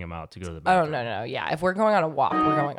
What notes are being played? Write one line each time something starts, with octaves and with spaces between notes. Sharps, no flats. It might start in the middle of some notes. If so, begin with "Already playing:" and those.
F#3 D#4 D#5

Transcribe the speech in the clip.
him out to go to the oh, bathroom. no, no. Yeah. If we're going on a walk, we're going